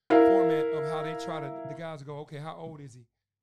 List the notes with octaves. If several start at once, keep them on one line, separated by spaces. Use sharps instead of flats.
E4 A#4 F5